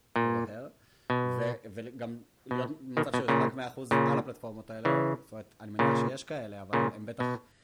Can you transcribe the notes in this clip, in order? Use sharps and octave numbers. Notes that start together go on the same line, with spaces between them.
A#2
B2
B2
B2 D#3
B2
A#2 C#3
A#2 C#3
C#3 E3
A#2 C#3
A#2 C#3
B2